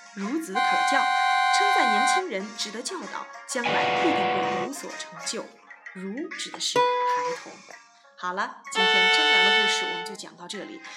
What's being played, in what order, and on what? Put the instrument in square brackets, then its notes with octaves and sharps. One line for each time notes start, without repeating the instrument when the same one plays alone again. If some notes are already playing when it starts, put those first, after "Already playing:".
[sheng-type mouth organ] F#5 G5 C6
[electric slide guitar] F4 F#4 B4 D5 D#5 G#5
[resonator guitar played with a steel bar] B4
[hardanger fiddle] A4 F#5